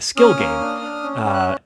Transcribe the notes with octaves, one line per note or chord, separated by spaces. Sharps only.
C#4 D#6 F6
A#3
D4
D4
C#4
C#4
F#6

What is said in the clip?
skill game. Uh,